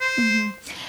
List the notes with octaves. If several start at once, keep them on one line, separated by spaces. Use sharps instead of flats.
C5